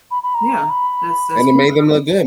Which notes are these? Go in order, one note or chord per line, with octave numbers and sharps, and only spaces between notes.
B5
B5
A#5
B5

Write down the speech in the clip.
Yeah, that's, that's and it made them look good.